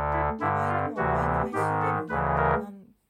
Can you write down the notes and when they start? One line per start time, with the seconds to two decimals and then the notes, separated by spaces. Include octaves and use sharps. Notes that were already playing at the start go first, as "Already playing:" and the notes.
Already playing: D2 D3
0.13 E4
0.40 G2 D3 E4
0.69 F4
0.97 D2 C3 E3 F#4
1.53 G#2 D#3 G4
1.82 A4
2.09 D2 C#3 E3 B4
2.37 A#4